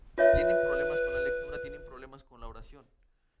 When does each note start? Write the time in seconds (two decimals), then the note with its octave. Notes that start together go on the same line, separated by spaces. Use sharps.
0.18 F4 B4 C#5 E5